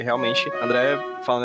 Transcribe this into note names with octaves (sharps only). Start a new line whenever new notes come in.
F#3 C#5
F#4 D#5
F#4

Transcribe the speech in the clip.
realmente, André, falando